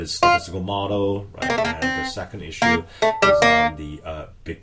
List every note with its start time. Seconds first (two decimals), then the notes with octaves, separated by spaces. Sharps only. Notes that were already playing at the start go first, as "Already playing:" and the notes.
0.23 F4
1.42 C4
1.50 A#3
1.58 A3
1.65 A#3
1.82 C4
2.62 A#3
3.02 A3
3.22 G3
3.42 A#3